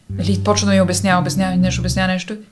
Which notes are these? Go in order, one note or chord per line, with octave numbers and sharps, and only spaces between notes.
G2
C#3 D4
D#1 F#3 C4 D4
C#2 B2